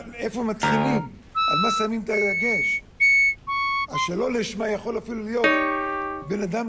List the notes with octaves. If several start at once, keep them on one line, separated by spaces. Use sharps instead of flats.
D2 A#4
E6
C#7
C#7
C#6
C6
D#4 G4 C#5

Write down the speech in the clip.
איפה מתחילים, על מה שמים את הדגש. השלא לשמה יכול אפילו להיות בן אדם